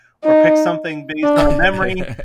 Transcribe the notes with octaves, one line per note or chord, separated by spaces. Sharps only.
D#4
D4